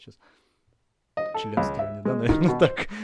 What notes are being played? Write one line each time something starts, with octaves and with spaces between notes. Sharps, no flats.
D#5
A4
C#2
E5
G#3
D#3
B2
C5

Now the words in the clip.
сейчас, членствования, да, наверное, так,